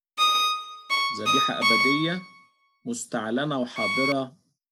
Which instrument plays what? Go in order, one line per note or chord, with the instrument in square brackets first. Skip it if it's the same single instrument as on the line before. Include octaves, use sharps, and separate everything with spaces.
[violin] D#6
C#6
D#6
C#6
C#6